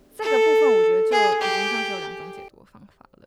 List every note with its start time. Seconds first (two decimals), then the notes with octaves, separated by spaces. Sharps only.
0.23 A4
1.12 G#4
1.41 G4